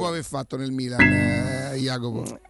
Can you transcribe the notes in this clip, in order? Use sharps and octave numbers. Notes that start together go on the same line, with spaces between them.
G1 G#6 B6 C7 E7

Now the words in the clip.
può aver fatto nel Milan, eh, Jacopo?